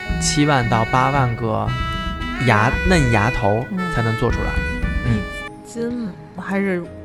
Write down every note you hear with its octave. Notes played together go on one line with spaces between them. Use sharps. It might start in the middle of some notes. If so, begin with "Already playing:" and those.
Already playing: F#4
E3
F#3
E3
B2
A2
B2 E4
D3
F#3
A3
B3 E4
F#4
B4
D4
E4
D4
E4
A4
E4 B4
D4
D4
B3
A3 D5
D4
D4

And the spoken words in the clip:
七万到八万个芽芽嫩芽头嗯才能做出来。嗯，斤还是